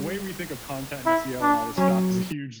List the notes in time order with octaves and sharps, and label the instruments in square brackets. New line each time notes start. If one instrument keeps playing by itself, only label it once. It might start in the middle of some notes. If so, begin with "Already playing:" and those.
Already playing: [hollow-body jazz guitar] G3
[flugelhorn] E4
D4
[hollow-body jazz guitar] F#3 [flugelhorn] C#4